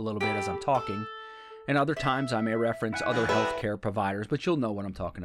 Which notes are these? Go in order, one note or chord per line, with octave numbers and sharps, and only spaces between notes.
G4 A4 A5 B5
A4
E5
E4 F#5 G#5
C#3 E3
A2 C3 G3 B4 E5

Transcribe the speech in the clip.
little bit as I'm talking. And other times I may reference other healthcare providers, but you'll know what I'm talking